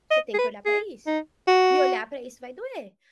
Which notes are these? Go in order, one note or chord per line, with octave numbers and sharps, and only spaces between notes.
D#5
G#4
B4
G#4
D#4
F#4